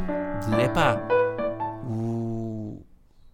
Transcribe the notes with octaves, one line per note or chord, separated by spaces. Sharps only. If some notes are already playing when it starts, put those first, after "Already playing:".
Already playing: F#2
D4
A2 D5
D5
A2
B4
A2 D5
A5